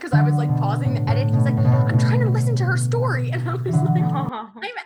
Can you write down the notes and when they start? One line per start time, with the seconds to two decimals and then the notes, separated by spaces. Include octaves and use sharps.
0.12 D3 F#3
0.48 B2
0.85 A2
1.08 A2
1.33 B2
1.57 A2
1.65 B2
1.72 A2
1.93 B2
3.68 D3 E3 F#3
3.98 F#3 A3